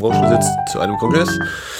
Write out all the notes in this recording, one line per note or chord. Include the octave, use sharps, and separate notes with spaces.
G2 D3 F#5
E5
G5
F#5
G5
G5
G5
A5
F#2 C#3 E3 B5
C#6
G6
G6